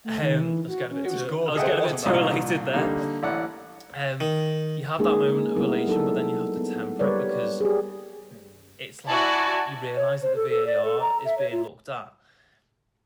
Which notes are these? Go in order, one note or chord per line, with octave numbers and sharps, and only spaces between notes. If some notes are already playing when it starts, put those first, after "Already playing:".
A3
D#3
E3
F#4
C#4
F#4
G#4 A4 D#5 E5 F#5 G5
C2 G2 A#2 F4 D#5
D3 G3 A#3 D#4
A1 E4 D5 F#5
D#3
G#3 A#3 C#4 D#4 G#4
G3 A#3 B3 E4 A#4
F#3 D#4 A4 A#4
B3
G3 A#4 B4 C#5 D5
G4 G#4
E4 F#4 D5 G#5 A5 G#6
C#5
C5
A4
A4
D5
A4
A#5
E5
C#5
F4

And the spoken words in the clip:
Um, I was getting a bit It too good, I was getting a bit too elated there. Um, you have that moment of elation, but then you have to temper it because Hmm. it's like you realise that the VAR is being looked at,